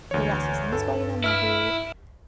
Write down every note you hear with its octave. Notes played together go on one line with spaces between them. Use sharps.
D2 E3 C#5
G2 A4
E4 E5 F6 D7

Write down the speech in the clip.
jer ja sa 18 godina mogu